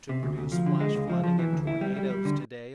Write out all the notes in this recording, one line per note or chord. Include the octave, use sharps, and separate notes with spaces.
C3
D2
D2
F3
D3
G#3
C#2
F3
F3
E3
D2
E4
G3
G3
G3
D3